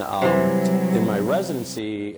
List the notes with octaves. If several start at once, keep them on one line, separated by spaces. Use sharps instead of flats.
C3 E3 F#3 G3